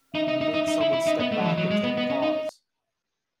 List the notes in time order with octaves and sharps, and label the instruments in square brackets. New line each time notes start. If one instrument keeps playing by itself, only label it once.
[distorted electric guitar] D#4 [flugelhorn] E5
[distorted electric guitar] D#4
D#4
D#4
D#4
E4
E4
D#4
[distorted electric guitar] B3 [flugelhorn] D#5
[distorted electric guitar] A3
F#3
E3
F#3
G#3
B3
B3
C#4
D#4